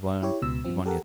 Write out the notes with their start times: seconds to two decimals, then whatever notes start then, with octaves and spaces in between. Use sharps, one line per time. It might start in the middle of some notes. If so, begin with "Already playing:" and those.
0.22 E4 G4 C#5
0.42 C#2 B2 E6
0.65 F3 C4
0.86 G4 A4 A#4 F#5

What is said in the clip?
wollen, die wollen ihr